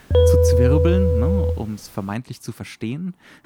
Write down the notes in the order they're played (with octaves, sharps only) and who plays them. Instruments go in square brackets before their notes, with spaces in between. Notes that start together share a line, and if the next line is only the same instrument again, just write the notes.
[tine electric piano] E2 B4